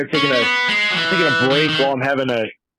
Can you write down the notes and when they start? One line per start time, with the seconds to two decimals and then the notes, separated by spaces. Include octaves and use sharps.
0.15 C#4
0.33 C#4
0.42 B3
0.69 G#3
0.91 F#3
0.96 E3
1.51 D#3
1.69 D#3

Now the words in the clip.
I'm taking a I'm taking a break while I'm having a